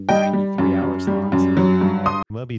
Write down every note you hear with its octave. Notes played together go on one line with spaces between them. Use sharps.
G3 D#5 G5
G3
F#2
F#2
G3
F#2
F#3
G2
C6 D#6